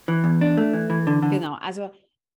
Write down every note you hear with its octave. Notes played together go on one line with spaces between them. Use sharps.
E3
E2
D4
A3
E3
E3
D3
D3